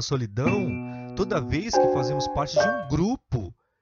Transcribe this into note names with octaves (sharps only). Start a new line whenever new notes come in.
B2 D7 E7
D4 F#4 C5 G5 G#5
D5 F5 C#6 G6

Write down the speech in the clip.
solidão toda vez que fazemos parte de um grupo